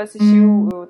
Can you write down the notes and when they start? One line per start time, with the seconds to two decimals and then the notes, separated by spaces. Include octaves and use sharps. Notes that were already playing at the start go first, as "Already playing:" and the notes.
0.20 G#3